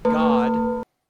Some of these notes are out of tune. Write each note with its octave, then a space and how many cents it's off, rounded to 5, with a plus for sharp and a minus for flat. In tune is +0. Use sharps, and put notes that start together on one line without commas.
A#3 -45 B4 +0 A5 +45